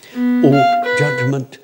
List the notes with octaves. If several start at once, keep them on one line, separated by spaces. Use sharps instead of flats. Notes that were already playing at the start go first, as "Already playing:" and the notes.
B3
F5
B4